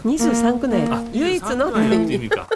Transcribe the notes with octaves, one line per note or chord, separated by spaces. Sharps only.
A#3
A#3
A3